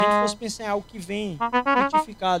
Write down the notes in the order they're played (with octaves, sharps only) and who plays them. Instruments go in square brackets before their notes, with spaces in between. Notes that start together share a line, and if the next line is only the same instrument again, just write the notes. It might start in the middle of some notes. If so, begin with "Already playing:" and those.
Already playing: [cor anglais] G#3
A#3
B3
C#4
B3
C#4
D#4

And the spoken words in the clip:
gente fosse pensar em algo que vem frutificar